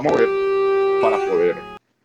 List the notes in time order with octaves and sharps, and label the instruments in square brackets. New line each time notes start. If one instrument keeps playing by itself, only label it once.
[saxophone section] A#2 F#3 G4
F#4
G4
A2 F#3 G#4